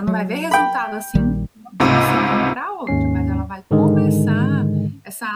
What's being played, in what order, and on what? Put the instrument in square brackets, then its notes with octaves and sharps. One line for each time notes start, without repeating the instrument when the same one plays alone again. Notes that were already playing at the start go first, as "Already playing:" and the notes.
[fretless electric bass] F#3
[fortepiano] G5 B5
[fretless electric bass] A#1 D#3 G3
[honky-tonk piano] C#2 G#2 C3
[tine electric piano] D#2 G#2 C#4 C7
G#2 D3 D#3 G#3